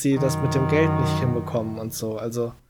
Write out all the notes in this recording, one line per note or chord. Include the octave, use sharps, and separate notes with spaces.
F#2 D#3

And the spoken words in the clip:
sie das mit dem Geld nicht hinbekommen und so. Also,